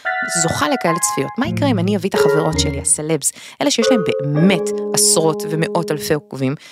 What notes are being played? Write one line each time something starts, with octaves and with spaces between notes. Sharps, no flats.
E5 F#5 F6 F#6 A6 B6
G#5 C6
A2 F3
G#4 A4 C#5 A#5 B5 F6
E2 D3 C#4 A#4 C7
A4 C5 C#6
G#3 D4 G#4 D5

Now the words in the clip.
זוכה לכאלה צפיות, מה יקרה אם אני אביא את החברות שלי, הסלבס, אלה שיש להם באמת עשרות ומאות אלפי עוקבים,